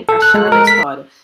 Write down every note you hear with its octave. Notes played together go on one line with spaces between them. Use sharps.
A4
F#6
G#3
A#4
B6